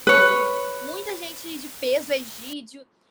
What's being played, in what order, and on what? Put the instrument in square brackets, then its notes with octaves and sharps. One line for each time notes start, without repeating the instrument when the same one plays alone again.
[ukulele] B4 C#5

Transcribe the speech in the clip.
Então, assim, muita gente de peso, Egídio.